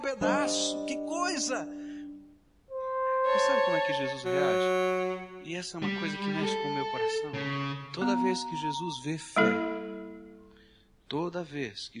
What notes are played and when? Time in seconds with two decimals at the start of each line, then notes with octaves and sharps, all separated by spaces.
0.21 G3 D4 C5 D#5 F5
2.71 C5
3.25 C#5 A5
4.25 F#3
5.82 G3
6.43 A4
7.34 C#3
8.01 B3 A#5
9.36 G3 A#3 E4 A4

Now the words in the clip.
pedaço. Que coisa! Mas sabe como é que Jesus reage? E essa é uma coisa que mexe com o meu coração. Toda vez que Jesus vê fé, toda vez que